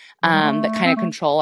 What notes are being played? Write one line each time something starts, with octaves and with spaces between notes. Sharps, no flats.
F3
G3
A3
C4
A3